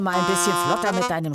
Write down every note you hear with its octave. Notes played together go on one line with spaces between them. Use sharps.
F3
F3
G#3
A#3
B3